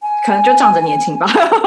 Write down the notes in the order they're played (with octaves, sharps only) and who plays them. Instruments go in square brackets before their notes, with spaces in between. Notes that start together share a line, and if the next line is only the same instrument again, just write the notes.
[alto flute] G#5